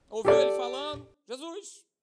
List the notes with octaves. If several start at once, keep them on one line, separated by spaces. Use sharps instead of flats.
G4 A4 D5